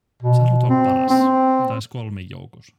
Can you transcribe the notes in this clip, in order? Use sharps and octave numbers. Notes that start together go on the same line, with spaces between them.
B2
C4
C4